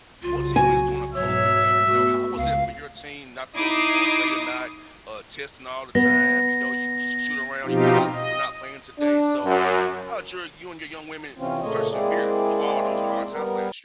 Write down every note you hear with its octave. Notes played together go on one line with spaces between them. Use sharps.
C2 C#3 F#3 F4
F#4 G#5
G#2 B2 F#3 C#5 E5
A3 B3 F#4
C#2 F5
D#4 E4 D6 D#6 C7
B3 A#6
B2 F3 C4 D#4 F4 G4
D#5
D4
F#2
C3 E3 C4 C#4 F4
A#2 C#3 A3 A#3 C#5 D#5
G#3 A#3 C4 E4 G#4 D5
G3 B3 A#4